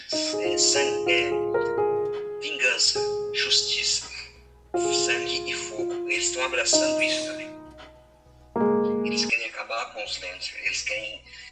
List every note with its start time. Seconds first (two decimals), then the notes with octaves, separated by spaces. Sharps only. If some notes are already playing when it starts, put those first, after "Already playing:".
0.12 D#4
0.33 G#4
0.44 F4
0.75 G#4
1.06 F4
1.31 G#4
1.54 A#4
1.78 G#4
2.95 G#4
4.74 F4
4.84 G#4
5.78 F4
6.73 D#4
8.56 A#3
8.60 G#3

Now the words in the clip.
É, sangue, é, vingança, justiça, sangue e fogo. Eles estão abraçando isso também. Eles querem acabar com os Lannister, eles querem